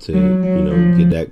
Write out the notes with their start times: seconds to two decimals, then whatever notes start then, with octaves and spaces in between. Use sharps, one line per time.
0.14 F#3
0.43 F#3
0.71 F3